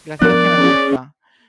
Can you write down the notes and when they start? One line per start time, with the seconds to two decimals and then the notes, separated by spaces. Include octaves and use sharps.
0.22 F3 B3 D4 A#4 D5 F#6
0.57 C#4 G#4